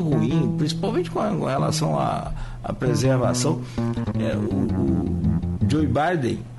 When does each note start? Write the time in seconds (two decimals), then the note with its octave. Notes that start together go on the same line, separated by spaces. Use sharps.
0.12 D#3
0.31 E3
1.58 D#3
2.86 D3
3.05 C3
3.24 B2
3.78 A#2
3.97 A#2
4.07 G#2
4.14 A2
4.33 G#2
4.51 G2
4.69 F#2
4.88 F2
5.06 F2
5.24 E2
5.43 F2
5.61 F#2
5.79 F2